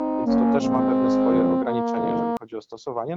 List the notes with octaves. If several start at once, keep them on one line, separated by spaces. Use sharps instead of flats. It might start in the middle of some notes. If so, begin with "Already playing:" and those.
Already playing: C4 D#4
A#3 C#4
A#1 A#2 F3 G#3 C4
F#1 F2 C#3
A#3
F#1 F2 D#3